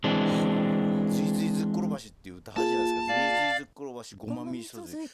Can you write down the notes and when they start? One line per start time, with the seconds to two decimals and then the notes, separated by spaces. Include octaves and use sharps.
0.04 E3 G#3 C4 D4
2.56 A#3 F4 G#4 A5
3.09 D5 F5